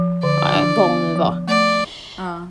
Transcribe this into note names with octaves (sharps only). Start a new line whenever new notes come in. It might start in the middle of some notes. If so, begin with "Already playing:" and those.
Already playing: F3
D3 D5
D4
B3
F3
A3 D5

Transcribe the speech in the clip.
Ja, Vad hon nu var. Ja.